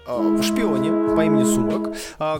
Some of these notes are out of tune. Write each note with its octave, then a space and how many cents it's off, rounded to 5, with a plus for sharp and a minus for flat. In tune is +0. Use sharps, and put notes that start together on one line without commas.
G#3 +25 E4 +0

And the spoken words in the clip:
о шпионе по имени Сумрак, а,